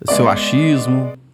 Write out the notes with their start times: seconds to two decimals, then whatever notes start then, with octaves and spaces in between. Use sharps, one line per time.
0.08 G#3 B3 D5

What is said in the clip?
seu achismo,